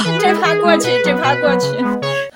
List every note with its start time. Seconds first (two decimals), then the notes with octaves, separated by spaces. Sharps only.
0.04 E3 B4
0.18 G#4
0.24 G#3 E4
0.43 E3 G#4
0.64 G#3 E4
0.83 B2 B4
1.04 F#3 B3
1.23 B2 B4
1.43 F#3 B3
1.62 C#3
1.82 G#3 B3
2.01 C#3 C#5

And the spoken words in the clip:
这趴过去，这趴过去。